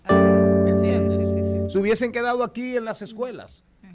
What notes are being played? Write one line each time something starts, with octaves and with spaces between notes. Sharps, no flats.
F#2 A3 G4 D5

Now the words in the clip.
Así es. ¿Me Así es, entiendes? Sí, sí, sí. Se hubiesen quedado aquí en las escuelas,